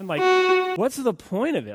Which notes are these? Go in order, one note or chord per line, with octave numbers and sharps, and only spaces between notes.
F#4